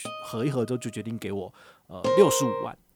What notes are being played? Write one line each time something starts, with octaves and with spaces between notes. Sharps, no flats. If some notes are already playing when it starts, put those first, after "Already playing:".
D#5
A#4 C5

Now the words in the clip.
合一合之后就决定给我呃六十五万。